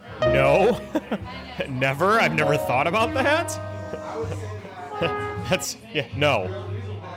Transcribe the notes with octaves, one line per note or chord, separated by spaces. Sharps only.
C#2 D#5
A3 A#3 C5
D#4 C#5 D#5 F#5
D#4 E5
G#4